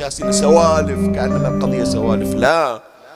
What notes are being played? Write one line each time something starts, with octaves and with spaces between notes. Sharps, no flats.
G3 D#5
G3
F2
F2
G3
G3
D3 D5
G3
C4
G2
G3
C4